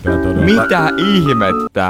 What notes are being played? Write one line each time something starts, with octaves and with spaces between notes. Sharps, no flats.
C#4 E4 G4 G6
G6
F#6
F6
F#6
C#4 E4 G4 F6
E6
D#6
A#3 D4 F#4 A4 E6